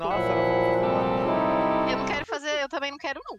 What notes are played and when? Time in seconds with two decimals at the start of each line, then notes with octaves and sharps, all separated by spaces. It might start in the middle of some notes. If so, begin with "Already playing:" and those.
0.10 A#2 F3 F#3 E4 F#5
0.83 C3 G3 A4
1.25 D#4 E4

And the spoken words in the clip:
Nossa, não vamos fazendo lá no João, não. Eu não quero fazer, eu também não quero, não.